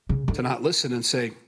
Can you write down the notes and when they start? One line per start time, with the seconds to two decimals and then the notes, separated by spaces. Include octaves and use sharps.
0.09 C#3
0.28 D3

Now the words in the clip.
to not listen and say,